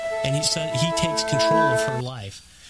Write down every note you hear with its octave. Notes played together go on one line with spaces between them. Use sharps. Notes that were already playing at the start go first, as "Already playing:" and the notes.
Already playing: E5
A4
A4
E5
E4
A4
A3
E4
A3
A4